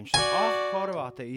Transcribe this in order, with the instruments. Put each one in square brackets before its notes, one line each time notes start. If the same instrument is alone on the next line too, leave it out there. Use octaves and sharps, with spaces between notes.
[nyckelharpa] F#4 D5 [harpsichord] G#5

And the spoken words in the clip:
Viņš saka, ah, Horvātija.